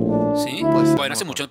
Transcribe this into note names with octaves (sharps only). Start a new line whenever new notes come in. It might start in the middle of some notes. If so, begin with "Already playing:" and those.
Already playing: A#1 A2 F3
D4
D2 D3 F3 E4